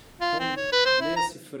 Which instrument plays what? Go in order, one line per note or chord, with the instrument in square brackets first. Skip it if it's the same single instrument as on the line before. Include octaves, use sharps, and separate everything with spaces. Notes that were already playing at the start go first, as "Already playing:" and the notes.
[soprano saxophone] F4
C4
C#5
B4
C5
E4
A#5